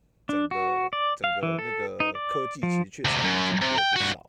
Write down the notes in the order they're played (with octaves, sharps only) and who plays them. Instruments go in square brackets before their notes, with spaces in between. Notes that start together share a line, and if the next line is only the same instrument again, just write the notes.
[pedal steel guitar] D4
F#4
D5
F5
E3
A4
D#4
D5
F3
[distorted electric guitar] D2 C3
F#2
C3
G5
G2 F#4